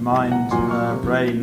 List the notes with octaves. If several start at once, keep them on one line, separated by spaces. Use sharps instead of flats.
C2
F#5 A#5
A#2 F#3 A#3 G#5 C6
C#6 F6
C3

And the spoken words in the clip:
mind uh, brain